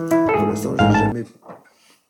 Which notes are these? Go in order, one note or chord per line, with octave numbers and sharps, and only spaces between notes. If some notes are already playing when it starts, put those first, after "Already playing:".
Already playing: E3
E4
A4
G#2 E3 A3 G#4
A1 G#2 G#3 F5
A5